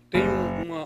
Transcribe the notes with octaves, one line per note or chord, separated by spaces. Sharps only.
F#1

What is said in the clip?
tem um, uma,